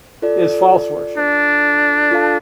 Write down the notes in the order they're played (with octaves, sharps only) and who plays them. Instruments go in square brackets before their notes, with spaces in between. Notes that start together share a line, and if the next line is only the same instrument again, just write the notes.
[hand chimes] F4 A4 D5
[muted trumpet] D4
[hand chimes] F4 A4 F5 A5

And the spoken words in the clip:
is false worship.